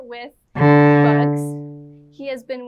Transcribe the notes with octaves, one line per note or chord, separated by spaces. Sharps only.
D3